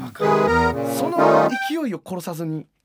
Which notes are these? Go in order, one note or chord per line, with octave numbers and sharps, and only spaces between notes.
C3 D#3 G#3 G#4 B4
E2 B3 A#4 A#5
A#2 C#3
D#3 G3 A3 C#4 D#4 F4
G5